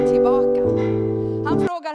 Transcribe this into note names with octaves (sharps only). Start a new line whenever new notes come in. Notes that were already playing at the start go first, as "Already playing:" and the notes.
Already playing: D3 B3 G4 B4
A2 A3 G4
D3 A3 G4